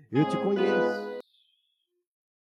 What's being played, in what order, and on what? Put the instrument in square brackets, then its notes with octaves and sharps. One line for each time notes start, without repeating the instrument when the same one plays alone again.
[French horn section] A2 G#3 C4 [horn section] G#4
[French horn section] G#2 G#3 B3 F4 [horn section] B4